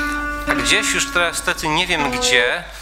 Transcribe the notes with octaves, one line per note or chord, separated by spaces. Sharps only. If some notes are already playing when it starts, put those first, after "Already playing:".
Already playing: D4
D4
C#4
B3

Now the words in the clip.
A gdzieś już teraz niestety nie wiem gdzie,